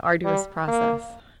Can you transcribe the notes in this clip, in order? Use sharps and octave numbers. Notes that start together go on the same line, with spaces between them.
G3
A#3